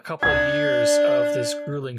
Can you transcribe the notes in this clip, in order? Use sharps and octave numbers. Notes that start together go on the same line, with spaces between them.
D4 G#6